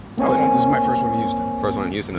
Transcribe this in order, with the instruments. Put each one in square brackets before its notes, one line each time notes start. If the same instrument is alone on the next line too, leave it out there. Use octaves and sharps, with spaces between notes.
[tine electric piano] A#3 C4 C#5 G#5